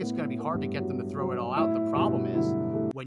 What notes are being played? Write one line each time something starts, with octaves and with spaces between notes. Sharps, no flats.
A2 B3
A2
B3
G2
F#3
F#3
A2 E4
G2 B2 E4
D3 F#3 E4
E3 G3 A3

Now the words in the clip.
it's going to be hard to get them to throw it all out. The problem is when